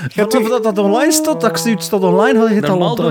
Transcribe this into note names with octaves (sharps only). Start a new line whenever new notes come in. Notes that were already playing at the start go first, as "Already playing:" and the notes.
A4
D#4
E3
A4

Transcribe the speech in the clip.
Vanaf dat dat online staat, dat het staat online, had je het al Normaal doe